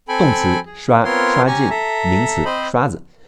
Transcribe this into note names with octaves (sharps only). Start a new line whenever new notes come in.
C4 A4 G5 G#5 B5
G#4
B3 C4 F4 A#4 C#5 C6
C#4 G4 G#5 A#5 C#6
A4 E5 A#5
C4 C5 D#5 B5